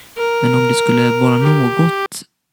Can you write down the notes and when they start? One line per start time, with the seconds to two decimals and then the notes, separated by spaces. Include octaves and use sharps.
0.17 A#4
1.41 G4